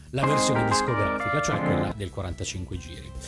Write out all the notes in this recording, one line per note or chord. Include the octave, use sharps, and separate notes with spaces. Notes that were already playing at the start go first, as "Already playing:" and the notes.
G#3 C4 D#4 G#4 C5
G4 A#4
G#4 C5
A#4 D5
D5 F5
D3 F3 G#3 C4 F4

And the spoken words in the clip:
la versione discografica, cioè quella del 45 giri.